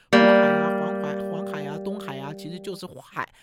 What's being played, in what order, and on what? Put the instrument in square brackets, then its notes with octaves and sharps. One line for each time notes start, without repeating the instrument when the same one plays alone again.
[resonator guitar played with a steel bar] G3 A#3